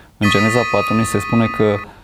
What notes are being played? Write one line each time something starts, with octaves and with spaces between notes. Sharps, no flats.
C#6 D#6 A6 B6 D#7 G7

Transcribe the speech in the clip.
în Geneza 4 se spune că